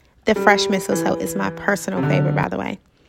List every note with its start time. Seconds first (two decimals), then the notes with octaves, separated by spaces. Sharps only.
0.36 G3
0.92 E3
1.97 C3
2.03 D3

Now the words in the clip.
The fresh mistletoe is my personal favorite, by the way.